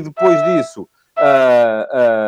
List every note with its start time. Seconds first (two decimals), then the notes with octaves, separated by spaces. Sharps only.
0.18 E5
1.17 E5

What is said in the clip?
depois disso